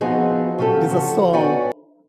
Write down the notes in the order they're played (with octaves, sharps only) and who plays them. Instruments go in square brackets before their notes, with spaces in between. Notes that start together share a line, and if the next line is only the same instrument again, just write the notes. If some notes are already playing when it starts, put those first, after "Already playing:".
[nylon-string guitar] F3 B3 C4 D#4 F#4 G#4
C#3 F#3 F4 G4 A4
F3 F#4
B3 F#4 C#5 D5 G5 G#5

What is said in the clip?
It is a song